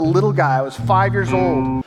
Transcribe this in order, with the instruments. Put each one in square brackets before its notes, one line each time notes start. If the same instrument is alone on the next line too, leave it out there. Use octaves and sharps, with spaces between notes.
[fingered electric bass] C#3
D#1 A#2
[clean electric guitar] C3